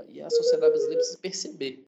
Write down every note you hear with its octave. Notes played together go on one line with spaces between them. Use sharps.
A#4
B4
A#4
G#4
B4